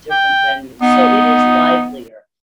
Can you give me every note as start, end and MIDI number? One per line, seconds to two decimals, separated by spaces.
0.11 0.53 79
0.82 2.02 59
0.82 1.83 63